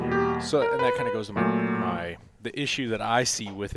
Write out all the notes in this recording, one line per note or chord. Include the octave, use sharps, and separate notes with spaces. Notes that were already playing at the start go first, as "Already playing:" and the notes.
Already playing: E2 B2 G3 A#3
G4
A#4
B4
B4
A#2 F#3 A3